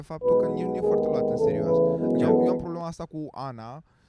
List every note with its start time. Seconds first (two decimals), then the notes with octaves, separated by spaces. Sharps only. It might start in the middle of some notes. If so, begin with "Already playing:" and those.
0.22 B1 B2 G#3 B3 B4
0.80 D#2 D#3 G#3 B3 G#4
1.39 E2 C#3 E3 A3 A4
1.68 B4
1.96 F#2 E3 G#3 B3
2.25 A4